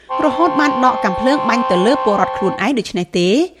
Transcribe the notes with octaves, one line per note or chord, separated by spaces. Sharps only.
C5 G5 A5 C6 C#6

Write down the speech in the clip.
រហូតបានដកកាំភ្លើងបាញ់ទៅលើពលរដ្ឋខ្លួនឯងដូច្នេះទេ